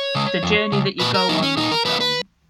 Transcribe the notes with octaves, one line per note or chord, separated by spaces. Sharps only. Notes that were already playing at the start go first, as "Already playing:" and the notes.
Already playing: C#5
C#3 G#3
F2
C#3 G#3
A#2 B4
A#4
F#3 A#3 D#4
C#4
A#2 D#4
A#4
F#3 A#3 B4
B4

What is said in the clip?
the journey that you go on with the film